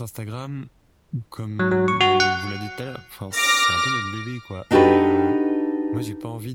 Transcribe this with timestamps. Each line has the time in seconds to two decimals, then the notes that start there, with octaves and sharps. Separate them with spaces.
1.59 F#3
1.72 F#3
1.88 C#6
2.01 F#4
2.20 F#5
3.36 D6 F6 A#6
4.71 D4 D#4 F#4 G4 A4 B4